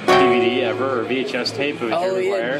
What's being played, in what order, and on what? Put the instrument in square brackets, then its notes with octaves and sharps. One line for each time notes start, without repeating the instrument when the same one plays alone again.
[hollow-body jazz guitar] F#4 C#5 D5 E5 G5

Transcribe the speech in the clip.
DVD ever or VHS tape of oh Jerry yeah, Maguire.